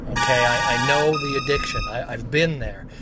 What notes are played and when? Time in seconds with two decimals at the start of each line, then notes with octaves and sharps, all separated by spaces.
0.16 G#5 A#5 D6 F#6 G#6 A#6
1.13 D#6 E7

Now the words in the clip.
Okay, I, I know the addiction. I, I've been there.